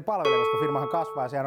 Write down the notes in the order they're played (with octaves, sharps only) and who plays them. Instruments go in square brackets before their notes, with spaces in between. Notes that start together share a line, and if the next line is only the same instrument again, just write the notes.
[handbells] A4 C#6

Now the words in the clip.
palvelee, koska firmahan kasvaa ja sehän